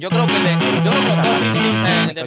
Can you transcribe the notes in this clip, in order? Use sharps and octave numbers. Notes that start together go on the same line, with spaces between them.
E3
G#3 C#4 F#4
E3
G#3 C#4 F#4
E3
G#3 C#4 F#4
E3
G#3 C#4 F#4
A2
E3 A3
A2
E3 A3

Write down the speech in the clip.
Yo creo que el de, David yo creo que los dos Dream Teams, el del